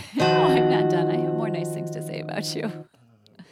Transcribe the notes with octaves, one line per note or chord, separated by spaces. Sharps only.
D#3 F3 F#4